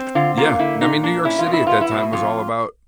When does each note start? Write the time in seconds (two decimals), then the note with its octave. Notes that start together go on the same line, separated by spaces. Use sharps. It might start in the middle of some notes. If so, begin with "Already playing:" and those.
Already playing: C4
0.15 D3 F4
0.37 A#3 F4
0.59 D3 E4
0.81 A#2 D#4
1.03 A#3 D4
1.25 C#4 E4
1.39 F4
1.47 B2
1.53 E4
1.67 B3 F4
1.81 E4
1.91 B2
2.13 F2 F4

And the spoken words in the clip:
yeah. I mean, New York City at that time was all about